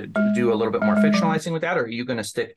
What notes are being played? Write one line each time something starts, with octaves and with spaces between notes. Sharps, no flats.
G#3
G#3
G#3
F#3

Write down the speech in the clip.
to do a little bit more fictionalizing with that, or are you going to stick